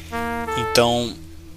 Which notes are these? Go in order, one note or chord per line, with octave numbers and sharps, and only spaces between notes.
A#3
A4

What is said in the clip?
Então,